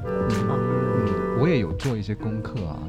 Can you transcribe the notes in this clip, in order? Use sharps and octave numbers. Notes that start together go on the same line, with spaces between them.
F#2 F#3 F#4 G4 A4 B4